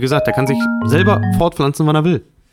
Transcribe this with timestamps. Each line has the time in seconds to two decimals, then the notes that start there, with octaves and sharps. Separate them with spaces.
0.11 D#5
0.29 G#5
0.47 A#3
0.60 F6
0.82 G#2
0.98 G#6
1.23 F#3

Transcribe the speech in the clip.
gesagt, der kann sich selber fortpflanzen, wann er will.